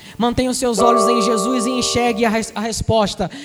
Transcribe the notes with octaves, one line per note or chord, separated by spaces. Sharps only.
G4 A#4 D5 E5 C#6 D6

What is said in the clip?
Mantenha os seus olhos em Jesus e enxergue a, res a resposta.